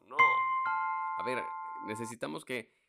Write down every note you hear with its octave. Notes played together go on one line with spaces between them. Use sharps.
C6 C7
A5 C6 F6